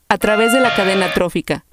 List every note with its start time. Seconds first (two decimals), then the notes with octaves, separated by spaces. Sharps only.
0.22 F5
0.65 C#5 D#5